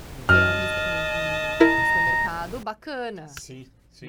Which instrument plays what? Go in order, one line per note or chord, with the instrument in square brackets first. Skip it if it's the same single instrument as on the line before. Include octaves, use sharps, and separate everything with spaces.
[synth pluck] F#2 [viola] D#5 A5 [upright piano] F6
[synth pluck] E4 A#4 [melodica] A#5